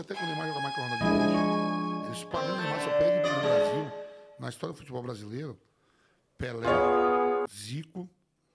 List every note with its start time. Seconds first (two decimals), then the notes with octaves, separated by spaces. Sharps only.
0.13 G#5
1.01 F3 G#3 D4 E4 D#5
1.34 C#6
2.31 A#2 C4
2.58 A3
2.75 D3
3.24 F4 D5 D#5
3.43 G#3
6.65 B3 F4 G#4 C#5